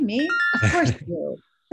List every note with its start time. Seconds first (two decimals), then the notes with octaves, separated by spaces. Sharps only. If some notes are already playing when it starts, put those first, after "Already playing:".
0.19 A#6
0.29 F6
0.40 A6